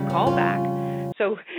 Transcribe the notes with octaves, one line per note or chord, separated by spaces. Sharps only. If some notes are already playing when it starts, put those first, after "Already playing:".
Already playing: F2 C#3 G3
C#4
C#4 F4